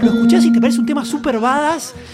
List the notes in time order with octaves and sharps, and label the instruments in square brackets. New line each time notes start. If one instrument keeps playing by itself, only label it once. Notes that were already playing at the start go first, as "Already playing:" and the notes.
[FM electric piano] A#3